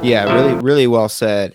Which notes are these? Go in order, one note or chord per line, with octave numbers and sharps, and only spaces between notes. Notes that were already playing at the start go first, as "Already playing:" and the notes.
Already playing: G#2 E3 A3
C2 C3 F3 A3 E5